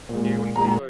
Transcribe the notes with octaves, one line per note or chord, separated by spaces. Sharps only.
A#2 G#3
A#2 G#3 A#5